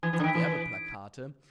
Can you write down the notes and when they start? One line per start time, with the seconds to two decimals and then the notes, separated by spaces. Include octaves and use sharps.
0.03 E3 G#6
0.13 E3
0.19 D3
0.24 D#3 B6 D7
0.35 E3
0.44 G#6